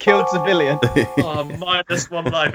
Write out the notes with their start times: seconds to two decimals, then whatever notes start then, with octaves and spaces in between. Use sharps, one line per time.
0.07 C5 F#5 G#5 A5 C#6 D6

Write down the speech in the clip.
Killed civilian. oh, minus one life.